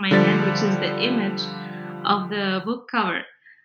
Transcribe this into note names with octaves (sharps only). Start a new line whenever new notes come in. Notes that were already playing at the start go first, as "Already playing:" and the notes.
D3 F3 G3 D5 A6 B6